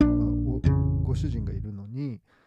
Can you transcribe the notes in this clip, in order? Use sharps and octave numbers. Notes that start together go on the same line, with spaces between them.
A#1 D4
A1 F2 C#3